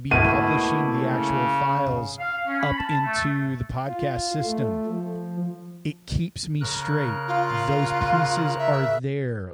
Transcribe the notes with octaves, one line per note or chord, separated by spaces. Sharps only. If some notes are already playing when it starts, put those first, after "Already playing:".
B2 A3 A#3 E4 D#7
C#3
F5
C#4
B5
A5
A3
F4
A3
F3
C#3 A#4 F#6
F4
E5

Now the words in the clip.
be publishing the actual files up into the podcast system. It keeps me straight. Those pieces are there.